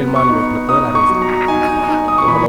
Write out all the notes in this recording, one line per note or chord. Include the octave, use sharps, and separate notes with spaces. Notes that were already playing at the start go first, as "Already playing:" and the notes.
Already playing: F#3 B3
C#6
D#4
D#4 D#6
C#6
F#3
A#5
D#4 G#5
D#4
D#6
C#6
E3 B5